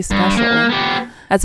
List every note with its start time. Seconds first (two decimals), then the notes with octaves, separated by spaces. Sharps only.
0.11 G2
0.37 A#3
0.69 B3 G4